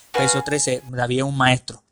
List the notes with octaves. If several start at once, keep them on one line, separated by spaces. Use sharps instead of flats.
F#4 B4 F5 G#5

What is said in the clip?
verso 13, David es un maestro.